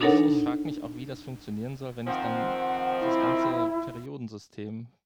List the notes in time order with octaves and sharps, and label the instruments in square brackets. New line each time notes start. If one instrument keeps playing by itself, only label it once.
[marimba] D4 D#4 A4 A#4 C#5 F#5
[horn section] D#3 F3 C4 [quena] F#5
[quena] E4